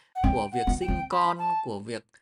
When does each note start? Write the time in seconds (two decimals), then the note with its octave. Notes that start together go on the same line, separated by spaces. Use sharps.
0.15 F#5
0.23 C4 G5
0.52 F#5
0.67 B3
0.81 G5
0.88 C4
1.11 B5
1.39 A5